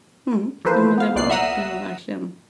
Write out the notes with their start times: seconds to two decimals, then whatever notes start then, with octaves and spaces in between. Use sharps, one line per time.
0.65 E3 F3 A#3 A4 B4 C5
0.98 B3 F5
1.15 C2 A#2 D5 F#6 C7
1.30 E5 F#5 A#5 D#6 E6 F#6